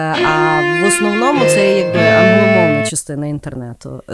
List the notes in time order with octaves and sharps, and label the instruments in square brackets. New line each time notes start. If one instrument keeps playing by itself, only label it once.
[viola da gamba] F4
D#3 C5
A2 A3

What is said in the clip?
а в основному це якби англомовна частина інтернету.